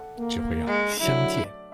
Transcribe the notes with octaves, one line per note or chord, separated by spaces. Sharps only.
A#3
G#3
D3 F#3 E4